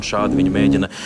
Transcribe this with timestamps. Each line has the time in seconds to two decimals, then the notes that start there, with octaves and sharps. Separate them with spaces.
0.17 B1
0.30 C#2
0.54 C#2